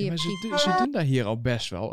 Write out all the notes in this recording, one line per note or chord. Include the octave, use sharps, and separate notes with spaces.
C6
D4
F#4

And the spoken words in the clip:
Ja, je maar ze, ze doen daar hier al best wel.